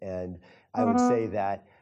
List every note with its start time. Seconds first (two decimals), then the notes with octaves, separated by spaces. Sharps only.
0.78 B3
0.85 A#3
0.93 B3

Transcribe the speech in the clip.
And I would say that